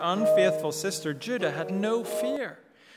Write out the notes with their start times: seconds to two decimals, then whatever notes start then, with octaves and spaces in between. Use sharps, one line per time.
0.15 D#3 G#3 D#4 D#5
1.39 F#3 A#4 D5 G5
2.05 G#3 A#3 C4 F4